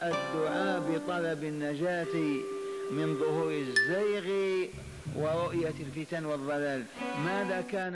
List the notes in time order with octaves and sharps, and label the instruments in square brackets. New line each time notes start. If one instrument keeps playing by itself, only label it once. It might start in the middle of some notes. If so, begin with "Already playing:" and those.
[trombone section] F3 C4 [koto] G3 D5
[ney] D4
[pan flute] G4
[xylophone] A6
[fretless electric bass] D#1 C#2
F#2 B2 D3 D#3
F#1 C#3 B3 D4
[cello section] B3 C#4 B4